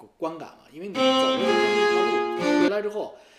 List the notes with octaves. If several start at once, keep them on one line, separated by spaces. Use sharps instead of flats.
C4
A#3 F4 G#4
F3 D4